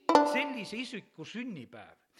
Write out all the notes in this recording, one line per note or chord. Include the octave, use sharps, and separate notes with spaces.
E4
D4